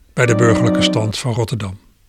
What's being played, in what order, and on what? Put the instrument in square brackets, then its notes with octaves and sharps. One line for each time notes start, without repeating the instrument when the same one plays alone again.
[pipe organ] F3 F#3 C4 D#4 D5